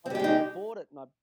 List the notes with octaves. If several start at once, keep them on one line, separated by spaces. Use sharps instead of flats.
G3 G#3 C4 D#4 G4